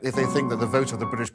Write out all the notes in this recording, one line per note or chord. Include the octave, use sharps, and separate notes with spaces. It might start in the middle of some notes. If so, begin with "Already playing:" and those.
C#2 B2 F#3 C6
C#6
C6
C#6
C#6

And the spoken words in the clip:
if they think that the vote of the British